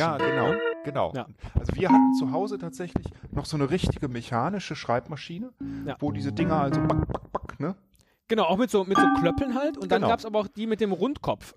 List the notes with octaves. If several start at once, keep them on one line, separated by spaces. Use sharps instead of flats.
E4 A#4 D5
C4 G#5
A1 C#4
G#2
A1 C#3 E3 F#3 D4
B1 D#3 D#4
C#4 D4 A5 D6